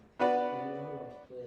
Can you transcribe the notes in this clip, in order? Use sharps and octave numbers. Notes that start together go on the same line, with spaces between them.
B3 D4 F#4 B4 D5